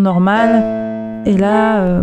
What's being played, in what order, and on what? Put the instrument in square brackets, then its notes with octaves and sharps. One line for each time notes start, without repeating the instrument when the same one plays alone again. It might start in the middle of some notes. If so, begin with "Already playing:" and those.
[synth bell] A#5
[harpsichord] A2 A3
[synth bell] G#4 G#5 C6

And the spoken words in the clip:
normal, et là, euh,